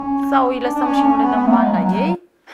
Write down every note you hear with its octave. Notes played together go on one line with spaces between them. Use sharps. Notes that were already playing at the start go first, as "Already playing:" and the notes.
Already playing: C#4
D4
D4
C#4
C#4
C#4
B3
B3
A3
A#3
G#3
F#3
F#3
F#3